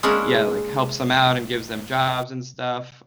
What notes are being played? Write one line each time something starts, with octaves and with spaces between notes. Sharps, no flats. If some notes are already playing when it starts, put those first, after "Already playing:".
G#3 A#3 C#4 D4 E4